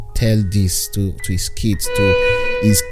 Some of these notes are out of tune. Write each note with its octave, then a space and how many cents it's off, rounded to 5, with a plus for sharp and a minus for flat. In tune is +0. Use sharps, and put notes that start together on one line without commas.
B4 +0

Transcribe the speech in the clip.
tell this to, to his kids to his